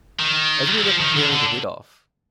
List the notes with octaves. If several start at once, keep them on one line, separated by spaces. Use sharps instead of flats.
D#3
F#3
F3
D#3
D3
D3